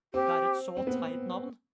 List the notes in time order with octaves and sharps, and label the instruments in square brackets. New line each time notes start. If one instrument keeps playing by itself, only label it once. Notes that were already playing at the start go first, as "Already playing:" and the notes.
[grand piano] C4 [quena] G4
[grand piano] C4
B3